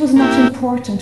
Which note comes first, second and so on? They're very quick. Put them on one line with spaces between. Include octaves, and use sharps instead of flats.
A#3 G4 E4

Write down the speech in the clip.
was not important